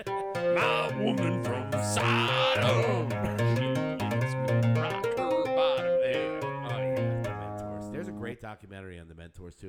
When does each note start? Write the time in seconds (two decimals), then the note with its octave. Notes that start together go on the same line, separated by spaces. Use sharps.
0.07 G3
0.35 F3
0.61 D#3
0.89 C3
1.18 A#2
1.45 G#2
1.72 G#2
2.00 A#2
2.28 C3
2.55 G#2
2.62 C3
2.69 A#2
2.82 A#2
3.10 G#2
3.38 A#2
3.56 C3
3.75 D#3
4.00 G#2
4.11 A#2
4.21 C3
4.48 A#2
4.63 A#2
4.75 D#3
4.90 G3
5.04 A#3
5.17 C4
5.31 D#4
5.45 C4
5.77 F3
6.14 D#3
6.42 C#3
6.69 C3
6.97 A#2
7.24 G#2